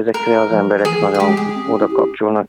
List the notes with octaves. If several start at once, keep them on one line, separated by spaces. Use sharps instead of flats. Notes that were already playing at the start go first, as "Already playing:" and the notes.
A#4
F3
E3 G#4
G#4
G#3 G4
G#4
C4
C#4
E4
G4